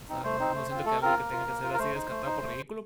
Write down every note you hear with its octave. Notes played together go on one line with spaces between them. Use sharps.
C4 D#4
A3 C5
C4 D#4
A3
C4 F4
A3 A4
C4 F4 A#4
A#3
F4
A#3
F4
A#4
A3 C5
D#4
A3
D#4
A3